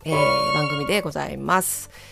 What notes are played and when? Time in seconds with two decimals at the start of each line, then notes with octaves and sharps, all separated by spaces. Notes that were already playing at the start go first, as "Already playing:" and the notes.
0.12 C#5 D5 B5 C#6 F6